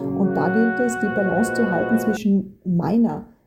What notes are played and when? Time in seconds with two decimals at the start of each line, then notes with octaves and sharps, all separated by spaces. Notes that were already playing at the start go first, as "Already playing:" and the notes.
Already playing: C#3 F#3 A#3
0.24 F#4
1.03 A#2 F3 G#3 B3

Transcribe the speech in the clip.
Und da gilt es, die Balance zu halten zwischen meiner